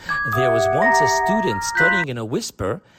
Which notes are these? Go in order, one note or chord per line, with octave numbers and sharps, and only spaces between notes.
D6 G#6
G4 E5 F#5 D#6
A#5 A#6
F6
F4 B5 F#6 G6 B6